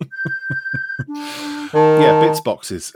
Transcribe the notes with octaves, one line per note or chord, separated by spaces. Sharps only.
G6
D4
D#3 A#4 A5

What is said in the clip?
Yeah, bits boxes.